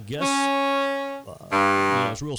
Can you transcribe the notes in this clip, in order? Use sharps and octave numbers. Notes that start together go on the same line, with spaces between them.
C#4
G2